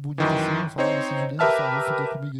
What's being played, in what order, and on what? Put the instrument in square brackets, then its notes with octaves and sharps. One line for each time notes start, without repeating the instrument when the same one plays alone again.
[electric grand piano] F#2 D#3 E3
C4 D#4 C5 C#5
G4 A#4 B4 E5 A5 F6